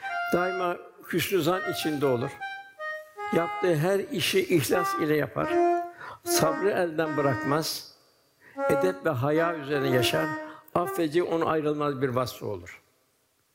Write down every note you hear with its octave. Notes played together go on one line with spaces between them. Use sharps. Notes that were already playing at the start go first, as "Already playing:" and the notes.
G5
F5
D#5
F5
G5
F5
G#5
G5
D#5
G#4
G4
D#4
F4
F4
D#4
C#4
D#4
D#4
C#4
D#4
G4
F4
D#4
F4
D#4
G4